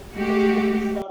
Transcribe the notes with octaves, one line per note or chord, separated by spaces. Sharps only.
G#3 A3 F#4 G4